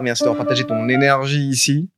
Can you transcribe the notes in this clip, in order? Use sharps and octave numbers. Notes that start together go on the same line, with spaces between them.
D4 D5
D5
E5
F5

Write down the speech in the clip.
Merci d'avoir partagé ton énergie ici.